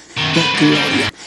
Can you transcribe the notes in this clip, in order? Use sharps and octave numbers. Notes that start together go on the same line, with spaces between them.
F#2 D#3
B4 C5
G#2
G3 C4
G#2